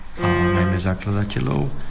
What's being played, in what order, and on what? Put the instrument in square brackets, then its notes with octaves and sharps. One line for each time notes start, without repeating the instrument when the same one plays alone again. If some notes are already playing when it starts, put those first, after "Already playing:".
[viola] F3